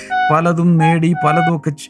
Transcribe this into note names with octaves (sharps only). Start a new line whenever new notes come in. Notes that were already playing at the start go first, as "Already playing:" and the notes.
F#5
G#5
F#5